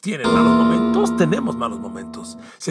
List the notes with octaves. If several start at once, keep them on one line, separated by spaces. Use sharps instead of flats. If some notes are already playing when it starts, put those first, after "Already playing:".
E2 A#3 F4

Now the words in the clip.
tienen malos momentos, todos tenemos malos momentos. Si